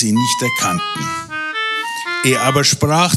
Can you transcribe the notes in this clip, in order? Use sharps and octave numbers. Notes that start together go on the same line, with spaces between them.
B5
C6
D#5
G#4
E4
D#4
A4
A#5
F4
D4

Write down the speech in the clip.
sie ihn nicht erkannten. Er aber sprach